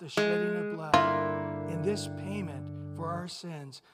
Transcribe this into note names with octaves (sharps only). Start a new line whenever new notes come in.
G#3
G2 D3 A#3 E4 F4 A#4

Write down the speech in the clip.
the shedding of blood, in this payment for our sins,